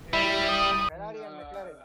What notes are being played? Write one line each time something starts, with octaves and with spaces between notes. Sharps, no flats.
G3 E4
D#6